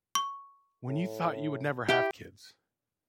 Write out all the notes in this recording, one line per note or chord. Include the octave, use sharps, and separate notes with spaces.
C#6
A2
E4 G4 G5